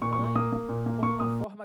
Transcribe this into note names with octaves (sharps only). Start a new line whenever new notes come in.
A#2 C#6
C#6
A#2
C#6
A#3 D#6
A#3
A#2
A#3
A#3 C#6
A#2 D#6